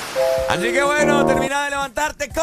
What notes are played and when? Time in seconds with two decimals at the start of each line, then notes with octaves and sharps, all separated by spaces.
0.15 C5 E5 G#5
0.55 F4
0.99 D#2 A#3 F4 D5